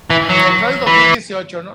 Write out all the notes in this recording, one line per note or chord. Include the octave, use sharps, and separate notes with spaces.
E3
F#3
E3